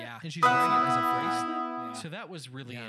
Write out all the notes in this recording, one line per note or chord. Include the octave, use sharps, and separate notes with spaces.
B3 E4 B4 E5 F#5 D#6